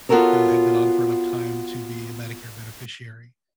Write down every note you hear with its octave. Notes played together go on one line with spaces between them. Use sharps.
B3 F4 F#4 A4 A#4 C#5